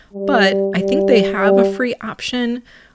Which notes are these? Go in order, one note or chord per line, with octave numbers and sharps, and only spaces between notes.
G3
G3
G3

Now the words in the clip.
but I think they have a free option